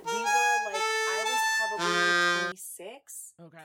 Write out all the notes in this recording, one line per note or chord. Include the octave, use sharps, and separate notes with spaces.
A#4
G#5
A4
A5
F3